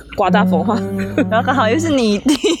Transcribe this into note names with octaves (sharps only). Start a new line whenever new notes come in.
G#2 F#3
G3
F#3
G3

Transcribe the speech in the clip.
刮大风的话，然后刚好又是泥地，